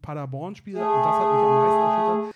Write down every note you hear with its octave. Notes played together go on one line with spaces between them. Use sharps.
A3 G#4